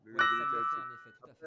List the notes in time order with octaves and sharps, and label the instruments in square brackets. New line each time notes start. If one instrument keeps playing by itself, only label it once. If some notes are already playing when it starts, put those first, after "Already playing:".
[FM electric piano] D6 E6 [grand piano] F#6 A#6